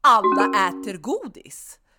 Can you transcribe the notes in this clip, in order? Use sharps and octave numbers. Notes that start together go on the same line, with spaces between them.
F#4
C#4
A#4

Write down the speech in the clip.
alla äter godis.